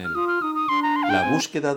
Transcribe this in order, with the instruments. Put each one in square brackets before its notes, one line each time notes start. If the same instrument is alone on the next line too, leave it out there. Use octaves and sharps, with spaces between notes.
[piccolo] F6
[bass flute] F4 [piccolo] D#6
[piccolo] F6
[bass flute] D#4 [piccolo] D#6
[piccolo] D#6
[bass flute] D4 [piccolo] C6
[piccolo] A#5
C6
F5
G5
[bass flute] C4 [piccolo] G#5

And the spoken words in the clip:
él. La búsqueda